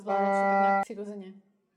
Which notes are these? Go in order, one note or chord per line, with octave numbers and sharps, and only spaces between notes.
G3